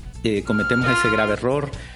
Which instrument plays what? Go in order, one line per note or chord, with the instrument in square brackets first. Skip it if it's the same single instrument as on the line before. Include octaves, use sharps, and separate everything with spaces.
[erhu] F6
[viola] F4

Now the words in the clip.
eh, cometemos ese grave error